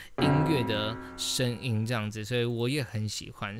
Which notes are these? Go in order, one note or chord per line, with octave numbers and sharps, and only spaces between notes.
B1 F2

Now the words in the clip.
音乐的声音这样子，所以我也很喜欢。